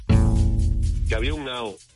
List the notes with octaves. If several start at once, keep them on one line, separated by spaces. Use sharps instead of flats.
D#1 A1 E2 A2